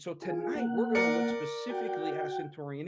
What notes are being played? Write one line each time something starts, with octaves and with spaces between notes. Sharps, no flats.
F4 G#4
A#3 F#5
A#4 D5 C#7
F#4 G5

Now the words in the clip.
so tonight we're going to look specifically at a centurion.